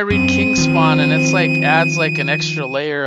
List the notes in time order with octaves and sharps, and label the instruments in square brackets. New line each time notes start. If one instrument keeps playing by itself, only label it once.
[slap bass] F#2 [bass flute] C4 [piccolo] D#7
[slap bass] D#3 F3